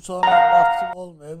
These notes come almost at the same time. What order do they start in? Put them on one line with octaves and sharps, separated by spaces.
A#5 F#5 F5